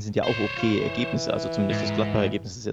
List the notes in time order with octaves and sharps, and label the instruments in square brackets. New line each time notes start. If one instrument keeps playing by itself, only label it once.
[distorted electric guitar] C5 C#5
[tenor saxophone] F4
E3
[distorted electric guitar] G#2